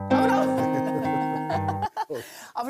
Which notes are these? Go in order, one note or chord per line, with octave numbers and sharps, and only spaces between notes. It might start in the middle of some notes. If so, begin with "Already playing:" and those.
Already playing: G2
D#3 C4
D#3
D#3
G2